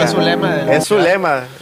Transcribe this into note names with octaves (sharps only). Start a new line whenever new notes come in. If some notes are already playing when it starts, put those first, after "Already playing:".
Already playing: E3 G#3 C4 D#4
G#3 C4 D#4
E3
C4 D#4